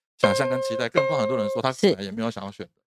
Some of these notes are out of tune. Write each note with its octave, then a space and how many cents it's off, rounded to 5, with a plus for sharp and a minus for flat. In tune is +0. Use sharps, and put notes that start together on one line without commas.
C5 +30
C5 +30